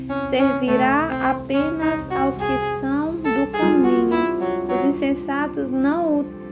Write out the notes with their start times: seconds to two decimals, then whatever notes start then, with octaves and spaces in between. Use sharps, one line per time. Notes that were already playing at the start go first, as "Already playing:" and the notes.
0.09 C#4
0.39 C#4
0.67 A3
1.10 C4
1.54 C#4
1.81 D#4
2.11 F#4
2.40 G#4
3.25 A4
3.54 G#4
3.84 F#4
4.12 E4
4.41 F#3
4.69 F#3